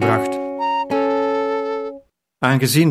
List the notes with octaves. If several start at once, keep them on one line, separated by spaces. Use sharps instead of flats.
C#4 F#4
A#5
C#4 A4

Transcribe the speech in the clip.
bracht. Aangezien